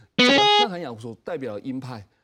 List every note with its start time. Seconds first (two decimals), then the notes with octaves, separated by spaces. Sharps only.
0.19 B3
0.29 C#4
0.38 G#4